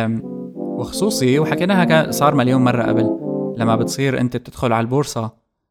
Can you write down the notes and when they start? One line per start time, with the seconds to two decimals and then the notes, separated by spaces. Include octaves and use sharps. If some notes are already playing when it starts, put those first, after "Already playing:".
0.15 C#3 F#3 B3
0.54 E3 G3 B3 D4 F4
0.91 E3 A3 C4
1.30 C3 D#3 F#3 A#3 D#4
1.68 A#2 F#3 A#3
2.06 C3 F3 A#3
2.44 A2 F#3 A3
2.82 F3 G#3 C4 E4
3.20 D3 G3 C4
3.58 D3 F3 G#3 C4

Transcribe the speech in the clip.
وخصوصي وحكيناها صار مليون مرة قبل لما بتصير انت بتدخل على البورصة.